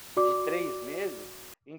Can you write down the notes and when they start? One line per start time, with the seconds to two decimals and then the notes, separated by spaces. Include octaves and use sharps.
0.17 F#4 D5 D6